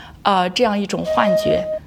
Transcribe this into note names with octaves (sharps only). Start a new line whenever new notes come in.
D#5